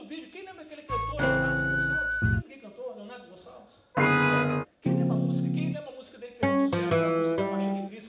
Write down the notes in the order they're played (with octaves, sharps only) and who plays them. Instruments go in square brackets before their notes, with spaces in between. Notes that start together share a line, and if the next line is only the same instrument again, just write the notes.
[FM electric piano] A1 [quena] C#6
[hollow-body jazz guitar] C#3 E3 C4 [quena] F#6
[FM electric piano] B1 F2 A2
[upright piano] F#1 C7 [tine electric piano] D3 B3 [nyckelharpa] G#4 D#6 [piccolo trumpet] B4
[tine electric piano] C#3 F3 A#3 C4
[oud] C#4
F3
E3
G3